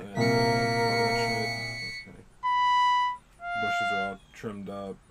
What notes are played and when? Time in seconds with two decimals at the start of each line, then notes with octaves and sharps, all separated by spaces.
0.16 C2 A#2 A#3 A#4 B6 C#7
2.45 B5
3.41 F5